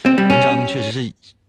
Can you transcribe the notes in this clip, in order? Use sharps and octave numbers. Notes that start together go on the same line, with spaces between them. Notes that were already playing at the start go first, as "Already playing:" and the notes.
C4
G3
C#4